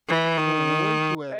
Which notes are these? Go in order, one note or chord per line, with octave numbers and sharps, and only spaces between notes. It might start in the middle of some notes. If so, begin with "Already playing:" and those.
E3
D#3